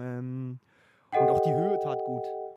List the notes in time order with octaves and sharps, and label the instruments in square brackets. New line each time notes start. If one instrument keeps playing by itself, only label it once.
[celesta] G4 A4 D#5 F#5 G5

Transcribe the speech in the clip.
Ähm, und auch die Höhe tat gut,